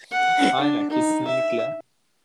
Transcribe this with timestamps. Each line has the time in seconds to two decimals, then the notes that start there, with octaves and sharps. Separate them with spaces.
0.11 F#5
0.60 D4
0.90 D#4
1.27 E5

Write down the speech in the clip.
Aynen kesinlikle.